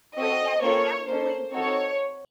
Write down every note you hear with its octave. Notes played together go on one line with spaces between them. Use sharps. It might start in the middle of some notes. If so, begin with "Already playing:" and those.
C4 F#4 A4 D#5
A#3 C#4 F4 A4 C#5
A#3 C#4 A4 C5
C4 D#4 F#4 A4 C#5